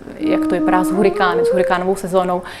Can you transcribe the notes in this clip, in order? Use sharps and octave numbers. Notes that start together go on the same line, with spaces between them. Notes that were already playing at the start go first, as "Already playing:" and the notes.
D#4
D#4
F4
G#4
A#4
C5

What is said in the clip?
jak to vypadá s hurikány, s hurikánovou sezónou.